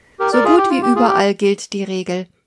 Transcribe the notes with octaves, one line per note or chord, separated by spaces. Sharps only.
G4 A#4
A#4 D5
F4 G#4
G4
F4
G4
F4 G#4
G4